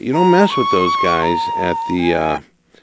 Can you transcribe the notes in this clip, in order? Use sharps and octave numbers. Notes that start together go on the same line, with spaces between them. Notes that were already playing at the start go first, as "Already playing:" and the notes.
A#5
C#6
A#5
G#5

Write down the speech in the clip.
You don't mess with those guys at the uh,